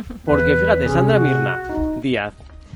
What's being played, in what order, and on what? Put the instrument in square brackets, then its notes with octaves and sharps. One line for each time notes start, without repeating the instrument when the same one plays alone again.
[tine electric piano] E2 [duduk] B4
[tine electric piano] C3 G#4 [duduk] C#4
[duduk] F#4
[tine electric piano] D#4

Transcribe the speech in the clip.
porque fíjate, Sandra Mirna Díaz,